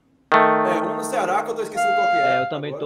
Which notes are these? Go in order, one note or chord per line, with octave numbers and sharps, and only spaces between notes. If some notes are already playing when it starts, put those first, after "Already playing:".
D#3 A3
F5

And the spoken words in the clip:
É, uma no Ceará que eu tô esquecido qual que é. É, eu também Agora.